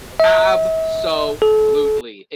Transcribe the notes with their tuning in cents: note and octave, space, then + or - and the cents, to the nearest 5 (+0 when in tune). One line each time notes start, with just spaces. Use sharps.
E5 -40
A4 -35